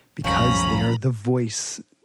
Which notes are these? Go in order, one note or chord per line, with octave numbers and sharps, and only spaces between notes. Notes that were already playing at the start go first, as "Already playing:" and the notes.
C2 F#2 F3 C#4 A#5 B5